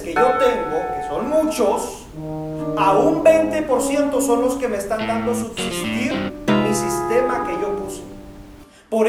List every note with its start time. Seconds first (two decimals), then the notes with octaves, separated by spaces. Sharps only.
0.16 A4 F#5 G#5
2.15 D#3
3.20 G#2
3.72 C#4
5.01 A2
5.58 F#3 A#3
5.71 F3
5.84 A2
6.11 G2 C4
6.48 C3 G#3 D#4 F4 G#4 B4 E5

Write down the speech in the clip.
que yo tengo, que son muchos, a un 20% son los que me están dando subsistir mi sistema que yo puse. Por